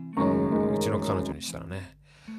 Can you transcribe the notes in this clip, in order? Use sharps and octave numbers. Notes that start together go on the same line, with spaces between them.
F#1 F#2 D#3 G#3 A#5 C#6
D#3 G#3